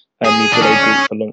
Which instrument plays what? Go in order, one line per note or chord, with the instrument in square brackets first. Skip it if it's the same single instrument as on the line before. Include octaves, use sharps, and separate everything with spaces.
[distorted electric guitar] G#4
D4
C#4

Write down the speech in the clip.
um, mutual aid group for